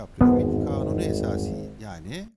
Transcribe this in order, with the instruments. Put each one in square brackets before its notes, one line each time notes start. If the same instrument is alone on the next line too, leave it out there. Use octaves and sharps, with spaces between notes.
[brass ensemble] G#1 [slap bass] E2 G2 G#3 [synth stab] B3